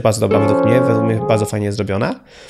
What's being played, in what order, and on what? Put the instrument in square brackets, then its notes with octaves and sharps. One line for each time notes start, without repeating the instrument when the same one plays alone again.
[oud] F3 A4 [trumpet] C#4
[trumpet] G#4